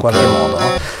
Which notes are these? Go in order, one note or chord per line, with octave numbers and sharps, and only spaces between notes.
A2 G3 C4 E4
F#3 C4